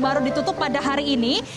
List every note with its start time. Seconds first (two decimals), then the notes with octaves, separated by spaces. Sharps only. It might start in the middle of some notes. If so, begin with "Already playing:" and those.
0.01 D2 D3 D5 G5
0.15 C5
0.22 D5
0.29 C5 E5
0.58 D4 G4
0.85 D2 D3 A3 D4
1.28 C4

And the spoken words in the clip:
baru ditutup pada hari ini